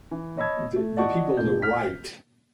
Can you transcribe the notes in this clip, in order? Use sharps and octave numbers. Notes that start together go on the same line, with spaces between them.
E3
C#5 D#5 A5 B5 E6 G#6
A3
D5 D#5 F#5 A5 C#6
F1 A#2 G6
F6 B6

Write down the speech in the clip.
the, the people on the right